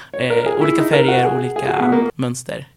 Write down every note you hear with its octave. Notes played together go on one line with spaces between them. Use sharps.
C#5
A#4
G#4
E4
D#4
A#4
F#4
G#4
G#4
F#4
B3
A#3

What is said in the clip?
Eh, olika färger, olika mönster.